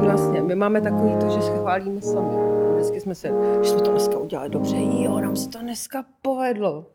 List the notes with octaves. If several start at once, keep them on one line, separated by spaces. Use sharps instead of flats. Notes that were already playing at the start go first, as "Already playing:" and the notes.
Already playing: D#3 A#3 D4 G4
G#2 F3 G#3
A#2 G3 A#3 D#4 G#4
G3 A#3 F4 G#4 D5
G#2 D#3 G3 C4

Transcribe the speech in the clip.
No jasně, my máme takový to, že se chválíme sami. Vždycky jsme se, že jsme to dneska udělali dobře, jo, nám se to dneska povedlo.